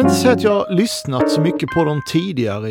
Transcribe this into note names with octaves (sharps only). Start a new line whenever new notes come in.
G2 F3 C#4 F4 F#4
D#5
D4 D#4 A4 A#4 C#5 D#5
C6 G6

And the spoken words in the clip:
inte säga att jag lyssnat så mycket på dem tidigare.